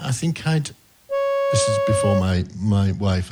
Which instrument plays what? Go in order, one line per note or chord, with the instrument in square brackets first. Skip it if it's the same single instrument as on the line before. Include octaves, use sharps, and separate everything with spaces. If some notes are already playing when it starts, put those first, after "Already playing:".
[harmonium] C#5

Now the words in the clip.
I think I'd. This is before my my wife.